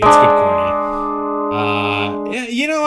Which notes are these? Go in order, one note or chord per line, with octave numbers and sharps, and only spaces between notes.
G#3 D4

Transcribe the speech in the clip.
It's good corny. Uh, yeah, you know?